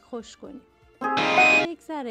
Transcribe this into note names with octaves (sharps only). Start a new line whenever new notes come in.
C4 G4 G#4
D#3 G3 F4
G#4 F#5 D#7